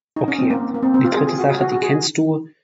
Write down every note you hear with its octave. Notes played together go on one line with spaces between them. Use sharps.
D#4
C#4
C4
A#3
A#3
C4
C4
F4
G#4
G#4
F#4
G#4
F#4
F#4
G#4